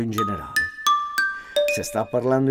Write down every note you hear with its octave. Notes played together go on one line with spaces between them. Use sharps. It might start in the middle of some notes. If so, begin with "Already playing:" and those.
D#6
A6
D6
G6
D5
D#7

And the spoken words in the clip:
in generale? Se sta parlando